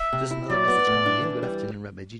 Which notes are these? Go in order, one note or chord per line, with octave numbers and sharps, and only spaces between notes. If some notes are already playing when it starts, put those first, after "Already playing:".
Already playing: E5
C3
E4
F#3 D5
B3
A2
D4
E3
G3